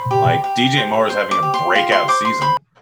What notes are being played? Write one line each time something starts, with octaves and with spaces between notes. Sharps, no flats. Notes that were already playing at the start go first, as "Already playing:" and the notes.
Already playing: C5 B5
G4
G4
C5
C5 C6
D6
G4
C6
F4 C6
C6
C5 D6
C6
C5 B5